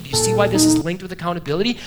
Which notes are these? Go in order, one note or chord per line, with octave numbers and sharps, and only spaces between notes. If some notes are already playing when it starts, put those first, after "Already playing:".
D#1 A#2 A4
D#4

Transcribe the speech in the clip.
Do you see why this is linked with accountability?